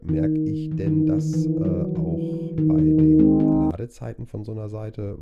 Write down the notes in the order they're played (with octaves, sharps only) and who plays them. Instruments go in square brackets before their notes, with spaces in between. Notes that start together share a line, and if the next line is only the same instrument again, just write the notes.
[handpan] D#3
E3
D#3
D#3
E3
F#3
E3
D#3
D#3
D#3
G#3 C4
C4 D#4